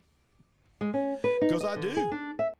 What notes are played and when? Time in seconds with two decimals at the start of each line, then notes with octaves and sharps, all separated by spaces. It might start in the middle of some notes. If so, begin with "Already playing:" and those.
0.81 G#3
0.94 C#4
1.24 B4
1.41 D#4
1.60 D#5
1.76 D3
1.97 G#4
2.12 D4
2.39 E5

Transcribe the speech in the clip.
Because I do.